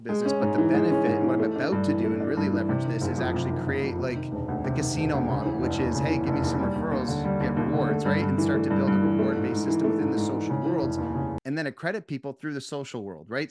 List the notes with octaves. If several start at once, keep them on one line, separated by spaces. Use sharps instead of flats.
G#3
C#4
G#2
E3
G#3
C#4
G#2
E3
A3
D4
G2
E3
A3
D4
G2
E3
C3
D#3
F#1
F2
C3
D#3
F#1
F2
C3
D#3
E1
D2
C3
D#3
E1
D2
C#3
E3
F1
D#2
C#3
E3
F1
D#2
G3
D#2
D#2
D3
G3
D#2
D#2
D3
A3
G2
G2
E3
A3
G2
G2
E3
A3
G#2
G#2
E3
A3
G#2
G#2
E3
C#3
E3
F1
D#2
C#3